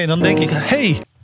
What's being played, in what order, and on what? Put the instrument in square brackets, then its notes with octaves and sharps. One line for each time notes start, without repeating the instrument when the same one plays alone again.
[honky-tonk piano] A2 F#3 B3 D#4 F#4 [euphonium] D#3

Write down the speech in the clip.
En dan denk ik, hey,